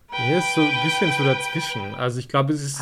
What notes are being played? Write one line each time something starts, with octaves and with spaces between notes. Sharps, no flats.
B4 G5